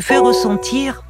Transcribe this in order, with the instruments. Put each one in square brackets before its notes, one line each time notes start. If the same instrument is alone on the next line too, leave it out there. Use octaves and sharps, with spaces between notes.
[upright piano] F#4 B4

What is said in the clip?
fait ressentir